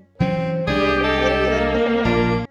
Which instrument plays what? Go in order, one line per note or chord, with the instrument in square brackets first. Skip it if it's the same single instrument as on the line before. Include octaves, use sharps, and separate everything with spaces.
[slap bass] E3 F#3 C#4 [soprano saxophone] C4 [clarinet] C5
[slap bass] C2 G#3 D4 [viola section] G4 [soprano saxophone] G#4 [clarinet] D5
[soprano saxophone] A4 [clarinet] D#5
[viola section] A#3
[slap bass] A#1 [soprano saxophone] D4 [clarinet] F4